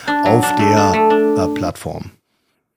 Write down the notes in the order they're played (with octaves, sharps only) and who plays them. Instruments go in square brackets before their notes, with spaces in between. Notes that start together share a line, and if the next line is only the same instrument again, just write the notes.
[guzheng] D4
F#3
D4
A3
D4
A3
D4